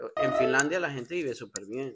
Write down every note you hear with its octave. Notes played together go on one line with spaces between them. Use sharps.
D#5
D4
D#5
E5
A4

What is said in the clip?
en Finlandia la gente vive súper bien.